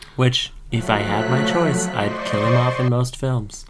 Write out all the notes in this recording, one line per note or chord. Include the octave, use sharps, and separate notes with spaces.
F3 F#3 A3 F#6 B6
C5 D5 D#5 C6 C#6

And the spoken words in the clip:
Which, if I had my choice, I'd kill him off in most films.